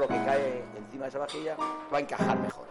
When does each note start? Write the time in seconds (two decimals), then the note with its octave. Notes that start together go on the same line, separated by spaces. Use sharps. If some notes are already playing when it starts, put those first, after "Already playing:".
0.09 A#2 G#3 E4 F#5
1.57 D#4 A#5 D6
2.18 C#2 F#2 B2 G#3 C4 G4